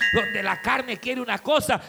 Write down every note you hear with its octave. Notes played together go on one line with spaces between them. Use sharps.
G#6 A#6 B6 F7